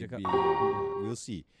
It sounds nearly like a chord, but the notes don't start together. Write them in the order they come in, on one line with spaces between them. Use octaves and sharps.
C#6 A#5 G4